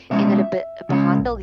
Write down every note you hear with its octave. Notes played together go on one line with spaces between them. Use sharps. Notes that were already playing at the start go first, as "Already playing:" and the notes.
B2 G#3 C#4 E5
C#3 G#3 C#4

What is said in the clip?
en hulle be behandel